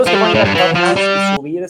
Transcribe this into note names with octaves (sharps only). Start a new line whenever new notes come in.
F3
G3
F3
A2
G2
E3
F3
G3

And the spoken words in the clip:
los que puedan ir a Clubhouse y subir,